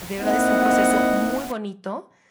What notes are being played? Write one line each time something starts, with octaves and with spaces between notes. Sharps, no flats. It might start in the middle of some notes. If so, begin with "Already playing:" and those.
A#3 C4 D#4 E4 D#5 F#5